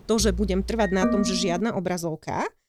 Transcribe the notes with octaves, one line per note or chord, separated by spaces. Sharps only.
A#1
A#6
A#3 B3 D#5 D6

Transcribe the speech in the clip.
to, že budem trvať na tom, že žiadna obrazovka,